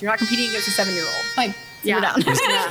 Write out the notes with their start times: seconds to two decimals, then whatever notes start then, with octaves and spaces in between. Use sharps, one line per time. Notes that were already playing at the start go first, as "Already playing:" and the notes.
0.18 G4
0.56 A#4